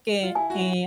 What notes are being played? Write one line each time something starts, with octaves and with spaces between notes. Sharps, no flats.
F4
E4 G#5
F#4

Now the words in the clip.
que eh,